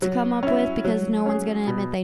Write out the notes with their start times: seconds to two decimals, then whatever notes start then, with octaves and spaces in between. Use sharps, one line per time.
0.02 F#3
0.43 C#4 E4
0.85 F#3
1.26 C#4 G#4
1.67 B2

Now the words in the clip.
to come up with because no one's going to admit they